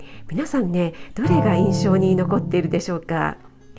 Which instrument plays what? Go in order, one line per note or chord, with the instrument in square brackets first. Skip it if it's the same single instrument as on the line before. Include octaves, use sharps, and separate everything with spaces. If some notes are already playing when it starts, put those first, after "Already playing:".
[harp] A2 D3 F3 F#3